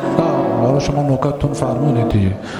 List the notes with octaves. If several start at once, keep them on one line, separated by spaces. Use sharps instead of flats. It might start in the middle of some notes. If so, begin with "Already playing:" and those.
Already playing: A#2 F#3 C#4 E4
D3 A#3 E4